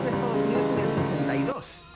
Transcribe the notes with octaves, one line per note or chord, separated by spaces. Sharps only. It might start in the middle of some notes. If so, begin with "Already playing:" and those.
Already playing: C#2 E3 G3
C#2 G3
C#3 G#3
E3 G#3
C#2
A3
C#2
D4
C#3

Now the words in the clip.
en Estados Unidos en el 62